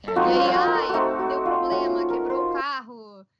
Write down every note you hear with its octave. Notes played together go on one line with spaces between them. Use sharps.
A4
F3 C4 D#4 F#4
F4
F4
F#4
A#4
A4
A3 C4 D#4 F#4 A4
F#4
F4
A3 C#4 F4 F#4
A#4
C5